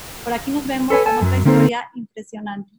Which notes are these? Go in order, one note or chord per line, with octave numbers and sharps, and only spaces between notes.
A4 B4 C#5 G#5
A4 G#5 A5
F#2 F#3
D3 A#3 C4 D#4 A4 C5